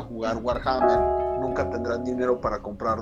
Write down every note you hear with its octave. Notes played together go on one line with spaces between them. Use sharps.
F#4 D#5 E5 G#5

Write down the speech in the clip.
jugar Warhammer. Nunca tendrán dinero para comprar